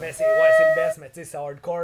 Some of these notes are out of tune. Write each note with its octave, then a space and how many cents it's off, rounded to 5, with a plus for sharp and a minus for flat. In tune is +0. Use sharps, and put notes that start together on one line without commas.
D#5 +45